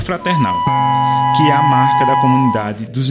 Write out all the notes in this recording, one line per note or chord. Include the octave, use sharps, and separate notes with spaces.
B5
C3 G#5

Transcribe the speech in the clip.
fraternal, que é a marca da comunidade dos